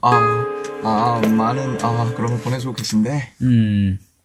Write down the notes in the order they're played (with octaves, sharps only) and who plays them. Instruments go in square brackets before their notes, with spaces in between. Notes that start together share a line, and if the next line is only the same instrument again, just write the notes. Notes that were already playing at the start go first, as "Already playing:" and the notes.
[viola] D3 C4 [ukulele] G#4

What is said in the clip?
아, 아 많은 아 그런 걸 보내주고 계신데, 음.